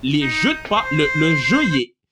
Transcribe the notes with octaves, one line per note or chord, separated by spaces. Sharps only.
D#4
C5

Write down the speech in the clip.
les jeux de pas, le, le jeu, il est